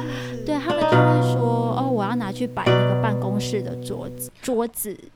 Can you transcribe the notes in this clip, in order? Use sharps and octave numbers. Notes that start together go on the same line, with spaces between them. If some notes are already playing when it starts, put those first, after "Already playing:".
Already playing: B2
D4
D#4
B2 F#3 F4
B2 F#3 D5